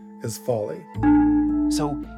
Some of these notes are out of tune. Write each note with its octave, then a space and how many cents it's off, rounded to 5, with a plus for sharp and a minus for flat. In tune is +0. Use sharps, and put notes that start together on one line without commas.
D4 +25